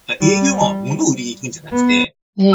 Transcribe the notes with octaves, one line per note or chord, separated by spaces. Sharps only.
G3
B3